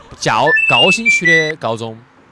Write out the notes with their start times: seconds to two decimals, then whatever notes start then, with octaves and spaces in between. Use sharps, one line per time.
0.47 A6
0.56 E7
0.67 E7
0.76 F7
0.86 E7
1.06 D7
1.25 B6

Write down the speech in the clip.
教高新区的高中，